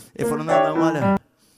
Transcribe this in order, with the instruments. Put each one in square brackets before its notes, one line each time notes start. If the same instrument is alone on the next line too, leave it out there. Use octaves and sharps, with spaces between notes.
[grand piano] A#3
D4 G4 C#5 E5
E3
G3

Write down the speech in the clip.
Ele falou: não, não, olha,